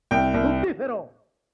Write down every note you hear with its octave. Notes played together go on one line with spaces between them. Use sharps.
C2 G5
C2